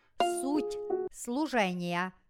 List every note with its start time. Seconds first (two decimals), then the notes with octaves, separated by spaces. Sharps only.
0.20 F4 F5
0.54 G#4
0.90 F#4